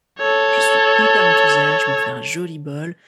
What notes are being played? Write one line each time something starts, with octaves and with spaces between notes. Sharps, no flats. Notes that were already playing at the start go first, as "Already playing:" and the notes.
A4 C#5